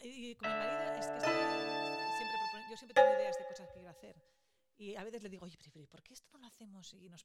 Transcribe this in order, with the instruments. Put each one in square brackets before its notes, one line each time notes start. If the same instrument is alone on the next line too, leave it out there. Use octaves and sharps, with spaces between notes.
[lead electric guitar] D3 E5
[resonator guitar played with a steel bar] E4 A4 D#5 [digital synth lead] A5
[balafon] C5 C#5 G#5